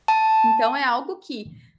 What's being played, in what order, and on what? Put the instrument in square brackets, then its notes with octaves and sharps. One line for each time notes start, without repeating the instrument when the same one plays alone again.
[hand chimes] A5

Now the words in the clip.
Então, é algo que